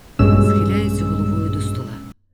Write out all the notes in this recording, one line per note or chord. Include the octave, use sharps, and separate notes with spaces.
A#1 G2 B2 G#3 C#4 E6